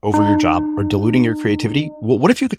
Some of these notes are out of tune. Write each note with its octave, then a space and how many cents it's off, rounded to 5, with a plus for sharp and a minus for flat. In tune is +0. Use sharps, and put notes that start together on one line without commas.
D#4 -40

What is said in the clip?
over your job or diluting your creativity? Well, what if you could